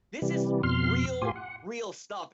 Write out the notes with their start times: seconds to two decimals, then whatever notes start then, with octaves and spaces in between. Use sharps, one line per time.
0.22 C3 E3 G3
0.63 F2 B2 C6 F6
1.22 A2 F4 G4 G#5 C6
1.36 F#5